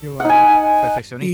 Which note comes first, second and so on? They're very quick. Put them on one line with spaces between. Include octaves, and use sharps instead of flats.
F#5 D#4 G#5